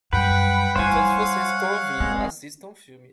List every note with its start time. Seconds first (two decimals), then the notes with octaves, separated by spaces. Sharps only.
0.13 F#2 G3 B4 F#5 G5
0.76 G3 E4 C5 C#5 F5 F#5 G#5
2.00 G#3 C4